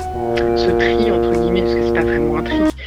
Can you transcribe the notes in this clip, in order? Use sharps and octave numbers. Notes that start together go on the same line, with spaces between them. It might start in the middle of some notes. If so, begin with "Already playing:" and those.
Already playing: F#4
A#2
D#4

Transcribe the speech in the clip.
ce tri entre guillemets, parce que c'est pas vraiment un tri,